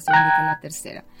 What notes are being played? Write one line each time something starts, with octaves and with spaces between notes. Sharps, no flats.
G5 A#5 F#6 G#6